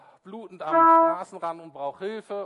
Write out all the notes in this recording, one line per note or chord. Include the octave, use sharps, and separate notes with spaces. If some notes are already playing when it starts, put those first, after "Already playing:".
E4